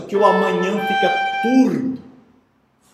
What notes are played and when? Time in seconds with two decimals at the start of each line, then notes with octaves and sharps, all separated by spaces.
0.17 A4
0.79 G5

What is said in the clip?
que o amanhã fique turvo,